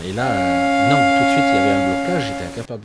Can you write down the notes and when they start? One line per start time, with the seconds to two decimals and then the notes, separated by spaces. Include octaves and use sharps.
0.21 C#4 F5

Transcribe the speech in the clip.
et là, euh, non, tout de suite, il y avait un blocage, j'étais incapable